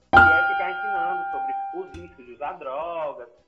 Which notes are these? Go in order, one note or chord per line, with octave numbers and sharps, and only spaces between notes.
G5 F6